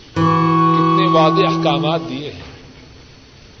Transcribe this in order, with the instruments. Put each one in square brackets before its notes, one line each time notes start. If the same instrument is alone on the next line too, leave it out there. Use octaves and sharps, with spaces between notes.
[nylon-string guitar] E3 [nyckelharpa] F#4 C#6